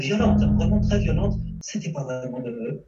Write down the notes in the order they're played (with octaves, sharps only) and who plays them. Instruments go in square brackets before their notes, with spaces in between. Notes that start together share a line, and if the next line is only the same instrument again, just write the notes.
[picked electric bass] E1 A#1 E2 G#3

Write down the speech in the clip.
violentes, hein, vraiment très violentes, c'était pas vraiment de.